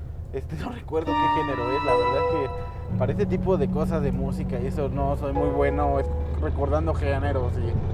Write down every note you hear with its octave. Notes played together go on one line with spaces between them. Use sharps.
D4 D5 A#5
B5 E6
B4 F5 G5
A2 C#3 F#3
B4 G#5